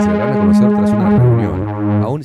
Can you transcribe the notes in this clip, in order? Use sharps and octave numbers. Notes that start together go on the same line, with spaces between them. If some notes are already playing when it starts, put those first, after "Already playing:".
Already playing: G#3
G#3
F#3
G#3
B2
A#2
G#2
F#2
G#2